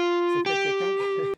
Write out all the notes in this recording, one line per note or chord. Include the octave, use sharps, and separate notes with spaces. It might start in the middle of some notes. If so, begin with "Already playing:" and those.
Already playing: F4
G4